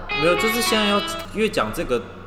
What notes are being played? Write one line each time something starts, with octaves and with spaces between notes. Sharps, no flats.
G#4
F#4
F#4
E4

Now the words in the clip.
没有，就是现在要越讲这个，